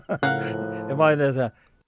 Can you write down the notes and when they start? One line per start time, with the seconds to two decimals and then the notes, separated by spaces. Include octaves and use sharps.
0.23 A2 C#3 F3 A#4 F5 F#5 F#6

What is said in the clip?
var menar det.